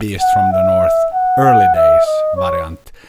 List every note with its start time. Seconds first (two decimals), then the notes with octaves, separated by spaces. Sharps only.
0.21 F#5
0.53 E5
1.13 F#5
1.45 F#5
1.76 E5
2.06 D#5
2.37 C#5